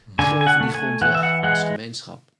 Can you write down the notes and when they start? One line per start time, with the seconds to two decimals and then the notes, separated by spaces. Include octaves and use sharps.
0.19 D3 G#5
0.41 G#5
0.47 F#5
0.60 A3
0.75 G#5
1.01 E3 F#5
1.15 E5
1.23 F#5
1.43 G#3 F#5